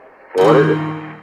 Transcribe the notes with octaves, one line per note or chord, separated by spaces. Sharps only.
E2 G2 A#2 D#3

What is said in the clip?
Well, what is it?